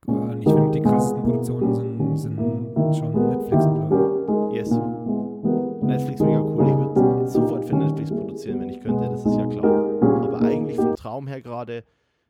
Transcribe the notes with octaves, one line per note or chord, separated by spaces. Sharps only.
A#2 G#3 C#4
D#3 G#3 D#4 G4 A#4
A#2 G#3 B3
B2 A#3 E4 G#4
A#2 G3 A#3 C#4
D#3 G3 C#4
B2 A#3 E4
D#3 A#3 E4
G#3 B3 G4 A#4
D#3 A#3 E4 G4
G3 C#4 G4 A#4
G#3 D#4 A#4
A#2 A#3 D#4
G#3 B3 E4
E3 G#3 B3 G4 A#4
C#3 G#3 B3 E4
D#3 G#3 D#4 G4 A#4
C#3 G3 A#3 D#4 A#4
B2 G3 C#4 G4
A#2 A#3 D#4 G4
D#3 G3 C#4
G3 A#3 E4 G#4
G3 B3 G4
B2 G#3 B3
B2 G#3 D#4
G#3 D#4 G4 A#4
A#2 G3 C#4 G#4
A#2 A#3 D#4 G#4
A#3 D#4 G4